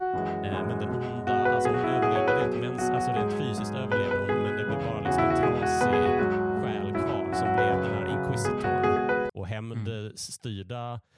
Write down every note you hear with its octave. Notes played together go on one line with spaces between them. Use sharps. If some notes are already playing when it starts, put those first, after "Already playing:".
Already playing: F#4
F#2 E3 G#3
F#2 E3 G#3
B2 G#3
B2 G#3 F#4
B4
B2 F#3 G#4
F#4
E4
F#4
B2 F#3 G#4
C#5
B4
B2 F#3 G#4
B2 F#3 F#4
F#4
G#2 F#3 G#4
G#2 F#3
B2 G#3 B4
B4
B2 G#3 G#4
E2 C#3 E3
E2 C#3 E3 F#4
E4
F#4
E2 B2 G#3 G#4
F#4
E2 B2 G#3 B4
G#4
F#4
G#2 F#3 F#4
G#2 F#3
F#2 F#3 E4
F#2 F#3 F#4
F#4
B4
F#2 C#3 F#3
F#2 C#3 F#3
B2 G#3 G#4
F#4
B2 G#3 G#4
G#4
B4